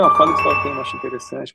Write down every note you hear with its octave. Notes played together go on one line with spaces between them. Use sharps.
D6
D6
C#6
E7
E7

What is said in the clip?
ó, fala de tal tema, acho interessante,